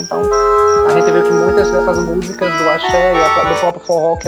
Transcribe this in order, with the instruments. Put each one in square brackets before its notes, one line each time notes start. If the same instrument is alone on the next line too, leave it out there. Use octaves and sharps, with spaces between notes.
[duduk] G#4
[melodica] C5 E5
[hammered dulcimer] A#2 [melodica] A#4
[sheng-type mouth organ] E4 E5 B5 D#6
F#4 A5 A#5
G4 A4 A#5 C#6 D6
B4 D5 A#5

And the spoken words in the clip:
Então, a gente vê que muitas dessas músicas do axé e a- do próprio forró, que